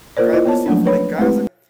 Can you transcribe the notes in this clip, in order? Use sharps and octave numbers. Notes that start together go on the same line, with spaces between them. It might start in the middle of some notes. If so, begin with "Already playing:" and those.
A#3 F4 A#4 C5 D5
E4 F4 C5 D#5
B3 C#5 A5
F3 F#3 A3 A#3 C#4 D4
B4 C#5 B5
G#3 A3 C4 E4 G4 B4